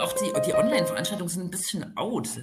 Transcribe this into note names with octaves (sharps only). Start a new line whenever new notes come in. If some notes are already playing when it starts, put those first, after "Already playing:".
Already playing: C5
C5
D#5
D#5
C5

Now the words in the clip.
Auch die, die Online-Veranstaltungen sind ein bisschen out.